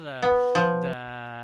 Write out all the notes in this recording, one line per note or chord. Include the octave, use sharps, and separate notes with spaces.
B3
F3